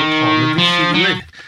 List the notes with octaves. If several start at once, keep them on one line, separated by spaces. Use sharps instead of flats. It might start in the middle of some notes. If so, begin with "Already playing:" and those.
Already playing: D#3
F3
F#3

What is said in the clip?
å ta medisiner.